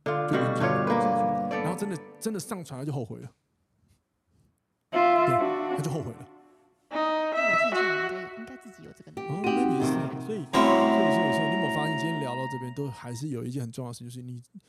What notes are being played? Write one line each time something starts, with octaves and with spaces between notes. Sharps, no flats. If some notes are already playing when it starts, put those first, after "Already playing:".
D3 F4
B2 G3 F#4
G2 D3 F4 C#5
A#3 B4
B3 A4 D5
F4 E5
D4 F#4
D#4
E5
F#4
G4
C4 D#4 F#4 G4
F2 C3 D#3
A2 C#3 G3 C4 F#4 C#5 A#5